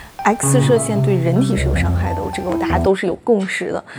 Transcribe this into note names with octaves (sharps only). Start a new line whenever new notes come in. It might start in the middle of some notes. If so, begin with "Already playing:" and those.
G5
C#3
A#2
E5
C3
G3
C#2
F2
A5
G5
E4
E2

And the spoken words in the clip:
，X 射线对人体是有伤害的，这个大家都是有共识的。